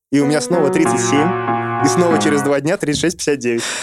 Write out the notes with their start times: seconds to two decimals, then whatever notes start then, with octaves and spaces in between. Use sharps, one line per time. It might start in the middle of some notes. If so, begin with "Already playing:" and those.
0.22 B3
0.53 F#3
0.85 A#2
1.16 F#4
1.48 A#2
1.79 F#4
2.11 G#2